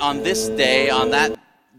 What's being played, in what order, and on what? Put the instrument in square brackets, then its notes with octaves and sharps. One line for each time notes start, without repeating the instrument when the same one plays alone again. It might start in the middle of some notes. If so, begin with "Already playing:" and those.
Already playing: [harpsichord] G4
A2
A2
A2
A2 A#3
C4
A2 A#3
C4
A2 A#3
A2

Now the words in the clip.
on this day, on that